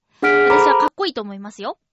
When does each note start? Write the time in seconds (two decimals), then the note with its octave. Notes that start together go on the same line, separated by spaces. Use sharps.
0.22 D4 G#4 F#5 F6 B6 D7
0.50 A4 C5 A#5 B5 D6